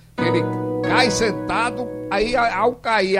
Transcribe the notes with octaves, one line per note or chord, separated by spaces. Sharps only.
A#2 F#3 B3 D#4 B4
A#2 F#3 B3 D#4 C#5
B4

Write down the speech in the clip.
que ele cai sentado, aí ao cair,